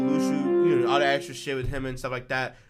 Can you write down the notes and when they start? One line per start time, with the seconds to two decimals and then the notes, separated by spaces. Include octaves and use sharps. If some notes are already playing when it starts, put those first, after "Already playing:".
Already playing: G3 C4
0.41 F4